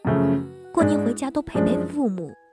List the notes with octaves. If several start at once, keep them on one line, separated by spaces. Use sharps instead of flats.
F#2 C#3 F3 A3
G#2 G#3 D4
F#2 F3 G#3 D4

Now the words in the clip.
过年回家多陪陪父母。